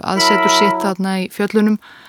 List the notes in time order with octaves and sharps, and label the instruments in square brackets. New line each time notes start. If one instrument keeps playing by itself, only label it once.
[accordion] F#3 E4 [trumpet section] A#4 E5 B5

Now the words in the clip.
aðsetur sitt þarna í fjöllunum.